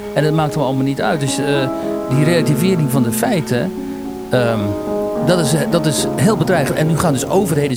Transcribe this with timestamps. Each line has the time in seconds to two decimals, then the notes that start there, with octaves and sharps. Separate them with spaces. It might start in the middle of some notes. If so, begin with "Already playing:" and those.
Already playing: G#3
0.17 G#4
0.44 D#4
0.72 G#4
0.99 G#3
1.28 C#4
1.54 E4
1.83 G#3
2.11 B2
2.38 A3
2.66 B2
2.93 A3
3.21 F#4
3.49 F#3
3.77 C#4
4.04 F#4
4.32 G#3
4.60 D#4
4.87 G#3
5.15 D#2
5.43 A3
5.71 D#4
5.98 C#2
6.27 B2
6.54 F#2
6.82 D#3
7.09 F#2
7.37 F#2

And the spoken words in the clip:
En dat maakt hem allemaal niet uit. Dus uh, die relativering van de feiten. Um, Dat is, eh, dat is heel bedreigend. En nu gaan dus overheden